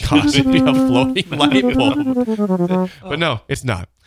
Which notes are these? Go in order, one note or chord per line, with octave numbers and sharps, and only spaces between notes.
D4
D4
C#4
C4
D4
C4
B3
C4
C#4
D4
C4
B3
A3
G#3
F#3
F3
F#3